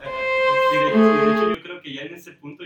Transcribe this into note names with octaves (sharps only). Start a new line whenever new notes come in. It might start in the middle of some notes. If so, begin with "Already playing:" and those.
C5
A3 G#4